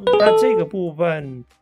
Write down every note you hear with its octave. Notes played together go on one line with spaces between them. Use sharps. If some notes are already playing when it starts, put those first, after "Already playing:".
B4
G#4
D#5
A4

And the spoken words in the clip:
嗯，那这个部分，